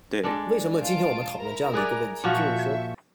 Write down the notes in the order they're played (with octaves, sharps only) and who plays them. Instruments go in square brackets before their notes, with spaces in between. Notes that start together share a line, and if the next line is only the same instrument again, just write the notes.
[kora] G#3 D4 A4
[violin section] F4 A5 D7
E4 A#4 A#5
[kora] G#4 B4 D5
[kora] A#2 F3 F#4 [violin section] E5 C#6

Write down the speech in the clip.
对为什么今天我们讨论这样的一个问题？就是说，